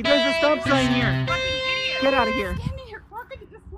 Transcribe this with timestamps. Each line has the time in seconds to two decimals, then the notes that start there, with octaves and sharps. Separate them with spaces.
0.05 E4
0.66 C3
1.28 C5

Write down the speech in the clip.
There's a stop sign here. Fucking idiot. Get out of here. Standing here talking to this lady.